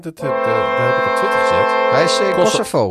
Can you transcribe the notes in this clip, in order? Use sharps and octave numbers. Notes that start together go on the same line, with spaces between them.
A3 C4 A4 B4 C5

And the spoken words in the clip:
Dat, dat heb ik op Twitter gezet. Hij is in Koso- Kosovo.